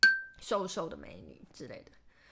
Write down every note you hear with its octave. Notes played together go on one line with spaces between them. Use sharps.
G6